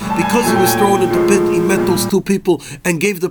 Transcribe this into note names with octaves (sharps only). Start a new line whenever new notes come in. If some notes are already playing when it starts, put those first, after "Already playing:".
Already playing: A2 E3 G3
A5
G#5
A5
A#2 F#3 A3 G#5
G5
G#5
G5
A2 F3 G#3
A#2 G3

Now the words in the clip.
Because he was thrown into the pit, he met those two people and gave the